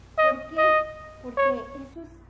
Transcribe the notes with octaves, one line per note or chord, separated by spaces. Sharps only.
D#5
D#5
C#5